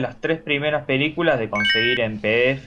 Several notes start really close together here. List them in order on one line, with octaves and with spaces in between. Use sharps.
C#7 G6 F#7 A#6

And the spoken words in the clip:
las tres primeras películas, de conseguir en PDF.